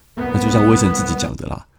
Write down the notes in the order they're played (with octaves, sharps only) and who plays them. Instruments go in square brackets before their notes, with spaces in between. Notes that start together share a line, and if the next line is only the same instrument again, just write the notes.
[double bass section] C2 B3